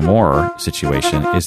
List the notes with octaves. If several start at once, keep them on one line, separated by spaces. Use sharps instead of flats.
G4
F4
D#4
F4
F4
D#4
F4
D#4
F4